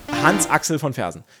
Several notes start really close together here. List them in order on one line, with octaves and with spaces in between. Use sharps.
D4 F4 G4 E3 D#4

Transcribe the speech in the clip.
Hans Axel von Fersen.